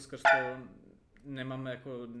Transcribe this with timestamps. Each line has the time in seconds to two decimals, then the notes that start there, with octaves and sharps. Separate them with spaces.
0.25 E5 G#5 F6 F#6 A6 D7